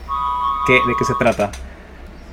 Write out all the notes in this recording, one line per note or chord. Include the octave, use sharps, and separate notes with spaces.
B5 C#6 D#6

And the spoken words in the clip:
qué, de qué se trata.